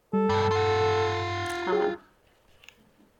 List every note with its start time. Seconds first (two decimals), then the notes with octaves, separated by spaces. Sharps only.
0.13 G3 A4
0.30 G2 B2 G3
0.51 F4 F#5
1.72 G#4 G5